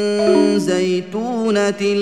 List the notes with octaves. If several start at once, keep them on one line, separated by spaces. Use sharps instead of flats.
E5
F#4
D4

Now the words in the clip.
زيتونة